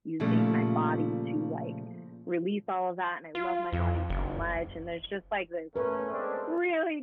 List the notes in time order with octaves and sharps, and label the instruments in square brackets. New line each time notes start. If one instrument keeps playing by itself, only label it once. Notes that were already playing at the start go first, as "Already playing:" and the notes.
[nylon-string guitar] A#2 C#3 F3 G3 A3
[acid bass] F4
F2
F#1
[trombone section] A3 C#4 [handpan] A#4 B4
[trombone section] G#3 C4 D4